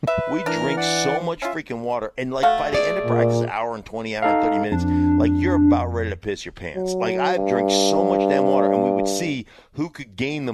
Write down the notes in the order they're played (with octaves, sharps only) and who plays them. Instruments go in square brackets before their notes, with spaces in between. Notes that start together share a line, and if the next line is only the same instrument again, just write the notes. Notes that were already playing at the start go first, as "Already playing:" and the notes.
[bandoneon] B4 [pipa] E5
[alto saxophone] E3 [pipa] D4 [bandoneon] A#4 F6
[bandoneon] D5 F#5
[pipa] C#4 F4 [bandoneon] E5
[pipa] A3 F#4 F5
[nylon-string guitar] G#4 D5
[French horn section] A#2
[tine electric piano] D#4 A4 F5
[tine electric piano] F2 [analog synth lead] D4
[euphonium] F#3
G2